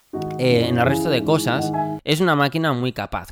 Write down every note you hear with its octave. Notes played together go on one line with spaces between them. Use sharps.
G#2 D#3 D#4 F#4
F#2 C#3 E3
E2 C#3 E3 E4 G#4
G#2 E3
G#2 D#3 D#5 F#5
E5 G#5